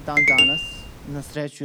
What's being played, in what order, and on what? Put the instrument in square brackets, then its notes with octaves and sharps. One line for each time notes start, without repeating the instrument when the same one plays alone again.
[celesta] C7
C#7
F7